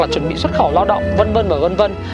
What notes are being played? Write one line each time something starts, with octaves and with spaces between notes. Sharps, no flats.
A#4
B4
F2
D#5
E2 D5
D5
F2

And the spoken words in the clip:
là chuẩn bị xuất khẩu lao động, vân vân và vân vân,